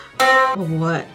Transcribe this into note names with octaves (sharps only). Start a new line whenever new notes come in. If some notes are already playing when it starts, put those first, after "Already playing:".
C4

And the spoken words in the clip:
我不会。